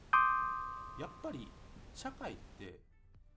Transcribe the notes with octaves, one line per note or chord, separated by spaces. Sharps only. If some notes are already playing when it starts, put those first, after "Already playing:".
C6 D6 D#6 G6